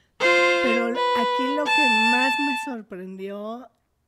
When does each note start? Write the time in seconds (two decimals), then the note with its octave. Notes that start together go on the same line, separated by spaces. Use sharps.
0.20 F4 C5
0.95 B4
1.66 A5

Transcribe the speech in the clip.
Pero aquí lo que más me sorprendió